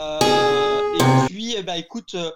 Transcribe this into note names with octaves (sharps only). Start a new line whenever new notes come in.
G#4
C3